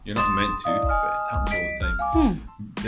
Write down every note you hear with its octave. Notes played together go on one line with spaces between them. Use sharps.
C6 D#6 A6 E7
E4 D5 D#5 F5 D#6
D#5 G#5 D#6 F6
D#5 B6 D7
F6
F5 G#5 D6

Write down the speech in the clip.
you're not meant to, but it happens all the time. Hmm.